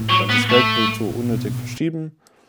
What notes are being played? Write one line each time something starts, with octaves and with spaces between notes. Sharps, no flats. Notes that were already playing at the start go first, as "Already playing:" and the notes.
Already playing: A2
F#3
B3
A3
A2
B2
B2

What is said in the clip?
ganzes Weltbild so unnötig verschieben.